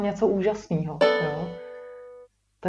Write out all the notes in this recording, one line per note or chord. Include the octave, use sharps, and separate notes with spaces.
B3 A4 D5